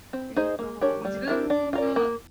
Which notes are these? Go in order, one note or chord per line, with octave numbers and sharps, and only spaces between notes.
C4
D#4 G#4 C5 D#5
A#3
D4 G4 A#4 C#5
G3
C4 E4 G4 A#4
D4
F4 A#4 D5
A#3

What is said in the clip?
えーとまあ、自分が